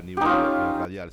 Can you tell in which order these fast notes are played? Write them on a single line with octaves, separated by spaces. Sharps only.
G4 D#4 F4 C#4